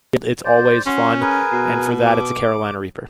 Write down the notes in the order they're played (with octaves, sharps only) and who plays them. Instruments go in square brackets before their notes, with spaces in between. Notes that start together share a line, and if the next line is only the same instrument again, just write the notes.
[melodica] C5 D5
[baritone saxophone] C#4 [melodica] F#4 C6
[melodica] G#4 A#4 B4
[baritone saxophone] B2
[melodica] D6